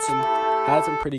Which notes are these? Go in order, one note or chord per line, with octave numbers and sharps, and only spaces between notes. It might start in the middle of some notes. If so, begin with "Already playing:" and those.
Already playing: A4
A3 E4 G4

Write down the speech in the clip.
some had some pretty